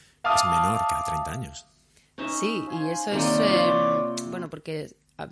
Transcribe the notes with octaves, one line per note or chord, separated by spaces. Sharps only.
E5 F5 A5 D6 D#6 F6
C#4 D#4 E5
C5 F5 G#5
C3 D#3 A#3 C#5 D5
F4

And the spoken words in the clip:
es menor que a 30 años. Sí, y eso es, eh, bueno, porque